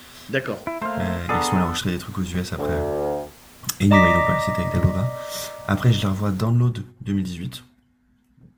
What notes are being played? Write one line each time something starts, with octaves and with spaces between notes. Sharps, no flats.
E4
A3 A#3 C5 F5
B3 D4 G#4 A4 A#5
D2
D5 D#5 A#5 D6 A#6 B6